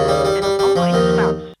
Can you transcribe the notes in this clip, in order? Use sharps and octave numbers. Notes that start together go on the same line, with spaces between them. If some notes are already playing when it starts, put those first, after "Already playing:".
Already playing: D#2 C#3
G3
G3
G3
G3
F3
D#2 D#3